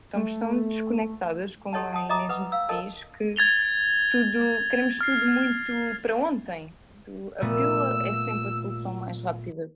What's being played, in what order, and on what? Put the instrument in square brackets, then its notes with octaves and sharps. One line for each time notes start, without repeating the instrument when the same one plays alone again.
[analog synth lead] A3
[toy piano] G4 A4 C#5 D#5 F#5 A5
F#5 A5 D#6
D#5 E5 A#5 D6 D#6
B4 F#5 D#6
F5 E6
A4 A#4 D#5 G5 A5
[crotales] G#6 A6 F7 G7
F6 C7
[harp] A#2 A3 B3 [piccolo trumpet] E6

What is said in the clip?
estamos tão desconectadas, como a Inês diz, que tudo, queremos tudo muito para ontem. A pílula é sempre a solução mais rápida